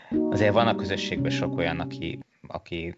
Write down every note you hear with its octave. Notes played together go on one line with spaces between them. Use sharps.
A#3 D#4 F#4
G3 G#3
C3 C#4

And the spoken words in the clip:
Azért van a közösségben sok olyan, aki, aki